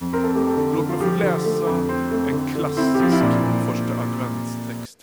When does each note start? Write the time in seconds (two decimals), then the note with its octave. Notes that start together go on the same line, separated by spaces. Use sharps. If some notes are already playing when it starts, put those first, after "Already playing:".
Already playing: F2
0.13 C4 A#4
0.24 A4
0.35 A3 G4
0.47 A4
0.56 D3
0.78 D3
0.89 F4
1.00 F3 G4
1.23 D3
1.44 A3
1.67 F2
1.89 C4
2.11 A3
2.33 D3
2.55 D3
2.77 C4 E4
2.94 G4
3.00 F3 F4
3.12 E4
3.21 A#2 D4
3.43 A#2